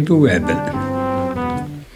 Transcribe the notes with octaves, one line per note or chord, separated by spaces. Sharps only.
G2
G3
D4
D3
G1 C4
F#3
F#2
E1 B3
D3